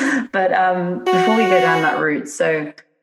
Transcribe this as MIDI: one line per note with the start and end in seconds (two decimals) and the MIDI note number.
1.07 1.99 66